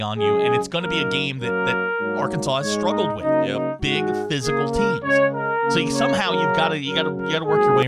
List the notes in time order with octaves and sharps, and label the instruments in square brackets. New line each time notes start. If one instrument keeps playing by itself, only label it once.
[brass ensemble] F#2 C#3 G#3 G#4
F#2 D#3 A#3 A#4
F#2 F#3 A#3 A#4
G#2 F#3 A#3
G#2 G#3 C#5
D#4
C#3 F#3 A#3 D#4
D#4
G#2 G#3 F#4
C#3 A#3 G#4
A#4
C#3 G#3 C#5
A#4
C#3 A#3
C#5
F#2 C#3 F#3 A#3 A#4
F#2 C#3 F#3 A#4
A#4
G#2 F#3 A#3 G#4